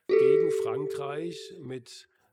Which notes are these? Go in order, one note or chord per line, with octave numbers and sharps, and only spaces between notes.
F#4 G4 A4